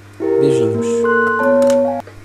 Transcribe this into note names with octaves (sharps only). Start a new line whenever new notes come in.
E4 G4 A#4
A#3 A#4
A4 C6 F#6
B3 C#5 A5
F5 G#5